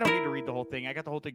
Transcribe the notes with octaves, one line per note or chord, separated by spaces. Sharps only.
E4 A#4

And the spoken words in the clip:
don't need to read the whole thing. I got the whole thing